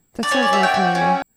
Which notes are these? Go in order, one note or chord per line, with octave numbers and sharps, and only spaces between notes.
D5
C#4 C#5
D5
F#4 E5
G5
F#4
C#4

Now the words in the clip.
That sounds really familiar.